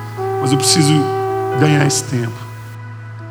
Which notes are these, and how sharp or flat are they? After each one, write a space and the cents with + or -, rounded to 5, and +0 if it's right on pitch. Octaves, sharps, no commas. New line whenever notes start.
G4 -30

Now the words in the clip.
Mas eu preciso ganhar esse tempo.